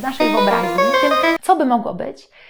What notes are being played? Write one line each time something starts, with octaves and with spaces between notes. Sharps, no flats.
D#4
B4
A#3
F4
C#5
C5
D#5
E4